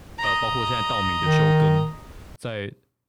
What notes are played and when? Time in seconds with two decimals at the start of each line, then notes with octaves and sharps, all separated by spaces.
0.18 D#5 A#5
1.20 D#3